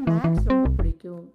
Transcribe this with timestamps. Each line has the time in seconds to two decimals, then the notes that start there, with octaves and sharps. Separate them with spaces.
0.07 E3
0.24 E3
0.37 G#1
0.50 C4
0.65 C2
0.79 F1